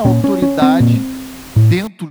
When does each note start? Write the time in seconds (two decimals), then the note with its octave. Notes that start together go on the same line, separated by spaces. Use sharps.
0.05 A#2 C#4
0.24 C#4
0.42 C#4
0.62 C4
0.80 A#2
1.56 A2